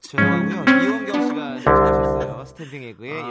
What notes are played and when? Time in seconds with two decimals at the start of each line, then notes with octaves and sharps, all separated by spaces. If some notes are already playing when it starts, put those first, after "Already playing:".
0.18 G#2 F3 C#4
0.67 C4 C#4
1.13 B3 D4
1.67 C2 D3